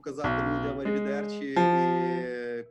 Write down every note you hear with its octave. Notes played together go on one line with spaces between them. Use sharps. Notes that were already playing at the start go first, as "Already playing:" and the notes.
B1
G#3
F3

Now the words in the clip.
казати людям арівідерчі і